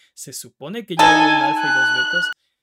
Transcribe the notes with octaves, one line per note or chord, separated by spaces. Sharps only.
D#4 A4 G#5
F#6